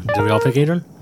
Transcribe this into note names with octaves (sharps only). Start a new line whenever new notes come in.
D5
G#5
A#4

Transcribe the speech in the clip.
Did we all pick Adrian?